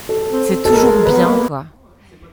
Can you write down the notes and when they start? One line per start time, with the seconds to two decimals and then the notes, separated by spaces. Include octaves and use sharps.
0.09 A4
0.31 C4
0.65 A4
0.73 G#3 A#4
1.06 B3 B4
1.24 A#3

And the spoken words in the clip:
C'est toujours bien, quoi.